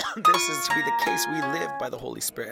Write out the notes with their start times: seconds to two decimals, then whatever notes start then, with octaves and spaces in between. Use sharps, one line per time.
0.25 D#6
0.34 F4 C#6
0.70 A#3 A#5
1.02 A#5
1.06 F4 G#5
1.42 C#4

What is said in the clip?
this is to be the case, we live by the Holy Spirit.